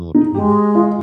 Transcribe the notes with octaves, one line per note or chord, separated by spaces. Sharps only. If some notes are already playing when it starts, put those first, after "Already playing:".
D#4
G#3 G4
F4